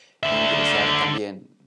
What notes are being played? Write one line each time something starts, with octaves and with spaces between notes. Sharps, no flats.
D3 E5